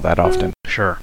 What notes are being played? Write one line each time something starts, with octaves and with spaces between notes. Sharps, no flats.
F#4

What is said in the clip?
that often, Sure.